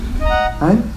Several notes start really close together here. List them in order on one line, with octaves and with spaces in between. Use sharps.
D#5 A#5 F#5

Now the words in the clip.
Right?